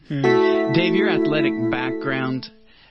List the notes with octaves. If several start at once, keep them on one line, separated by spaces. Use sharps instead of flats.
A3 E4 F#4 B6